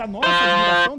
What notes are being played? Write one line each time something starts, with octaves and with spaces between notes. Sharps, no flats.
F4 C5